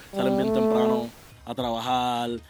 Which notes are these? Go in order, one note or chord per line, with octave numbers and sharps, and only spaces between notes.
G3
A3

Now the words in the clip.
Salen bien temprano a trabajar,